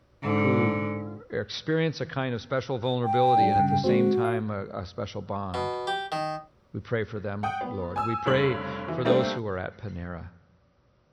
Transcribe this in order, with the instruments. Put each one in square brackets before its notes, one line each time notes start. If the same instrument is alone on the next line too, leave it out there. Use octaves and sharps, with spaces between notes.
[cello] G#2 D3
[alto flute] G5
[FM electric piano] F#3 G3 D4
G2 C#3
[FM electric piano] D3 G#3 C4 [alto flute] F#4
[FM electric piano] F5
[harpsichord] B2
G4
D#3
[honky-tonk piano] F#5 G5 D#6
B3
G#5 D#6 E6
F1 G2 C#5 B6 F#7
E3
G3 A3 A#3 C4 D4 A4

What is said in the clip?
who experience a kind of special vulnerability and at the same time a, a special bond. We pray for them, Lord. We pray for those who are at Panera.